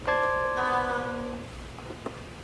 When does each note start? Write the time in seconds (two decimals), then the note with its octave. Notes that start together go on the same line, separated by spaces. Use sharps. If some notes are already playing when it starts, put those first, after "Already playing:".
0.07 C5 D5 A5 C6 D6 G#6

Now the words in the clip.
嗯，